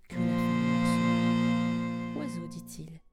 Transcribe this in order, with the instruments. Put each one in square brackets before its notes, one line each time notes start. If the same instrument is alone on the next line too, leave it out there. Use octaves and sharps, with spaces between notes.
[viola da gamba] A#2 F3 C5